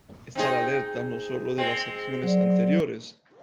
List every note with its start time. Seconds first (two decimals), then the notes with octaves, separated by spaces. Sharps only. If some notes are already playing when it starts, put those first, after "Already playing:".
0.35 C4 D#4 G#4
1.58 G#3 C4
2.23 F#3 D5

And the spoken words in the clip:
estar alertas no solo de las acciones anteriores,